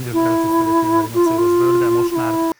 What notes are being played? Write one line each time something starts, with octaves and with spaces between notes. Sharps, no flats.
E4
F4
E4
F4
F4
E4